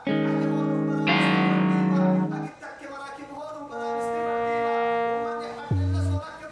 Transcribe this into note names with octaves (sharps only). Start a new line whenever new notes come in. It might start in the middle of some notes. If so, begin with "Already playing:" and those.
D#3 G#3 C#4
F#3 F5
A#3
F#2